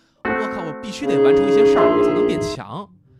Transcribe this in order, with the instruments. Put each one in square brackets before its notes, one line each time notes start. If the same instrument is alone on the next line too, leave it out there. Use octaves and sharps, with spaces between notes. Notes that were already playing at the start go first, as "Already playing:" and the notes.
[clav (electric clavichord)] A3 C4 F#4
[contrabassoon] C#3 [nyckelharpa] D#4 G#4
[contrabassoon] A#1 [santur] E5 C6